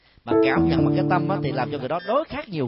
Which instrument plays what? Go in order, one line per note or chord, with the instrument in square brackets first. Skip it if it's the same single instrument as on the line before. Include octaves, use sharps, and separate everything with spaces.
[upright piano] E4 A4
E2
A2 D3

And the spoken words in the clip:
Mà cảm nhận bằng cái tâm á, thì làm cho người đó đối khác nhiều